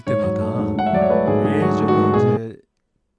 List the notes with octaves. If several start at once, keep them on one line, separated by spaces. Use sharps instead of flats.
G#2 C#5
F#3
A3
G#2
G#2 F#5
E5
F#3 D5
C#5
A3 B4
G#2 G#4
G#2 G#4
F#3 F#4
A3
F#4
G#2
B2 G#4